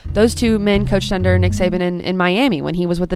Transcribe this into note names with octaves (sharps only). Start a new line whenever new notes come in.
E2 D3
E3
C3 G3
F#3 G#3
F#2 A2
G#3 A#3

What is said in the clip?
Those two men coached under Nick Saban in, in Miami when he was with the